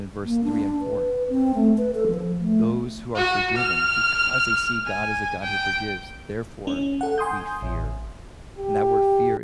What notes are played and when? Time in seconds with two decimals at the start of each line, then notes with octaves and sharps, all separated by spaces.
0.25 A#3
0.44 D4
0.80 B4
1.29 C4
1.54 A3
1.78 B4
1.95 A4
2.07 F3
2.40 A3
3.16 F#4
3.57 F6
4.86 G#5
5.42 G5
6.67 C#4
7.01 A4 F#5
7.18 G#5 C6 D#6 G6
7.62 A1
8.58 G4